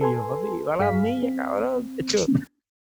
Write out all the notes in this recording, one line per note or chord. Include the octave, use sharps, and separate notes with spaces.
A4 B4 G#5 C6
G2 G#4 F5 B6
C4